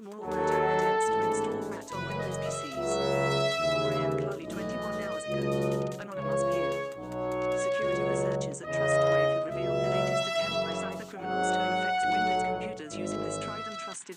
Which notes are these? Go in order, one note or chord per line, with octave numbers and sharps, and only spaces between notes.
D#2 D#3 F#3 A4
A1 G#2 E3
F#1 F#2 E3 B4
D#5
E5
C#2 C#3 F#3 E5
D#2 C#3 E3
B1 A2 E3 D#5
C#2 B2 F#3
C#2 C#3 E3 C#5
B1 B2 F#3 C#5
C#2 B2 F#3
E2 C#3 E3 D#5
C#2 B2 F#3 E5
F#1 F#2 C#3 E3
G#1 G#2 F#3 F#5
B1 A2 F#3
G#1 G#2 E3 E5